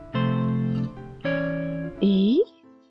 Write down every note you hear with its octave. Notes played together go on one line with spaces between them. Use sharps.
C3 F3 A3 C4 C5
E3 C#4 C#5 D5